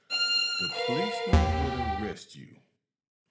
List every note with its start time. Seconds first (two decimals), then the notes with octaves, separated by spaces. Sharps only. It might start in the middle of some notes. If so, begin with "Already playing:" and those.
0.13 F6
0.73 A#4 B4 F5
1.33 D#2 G4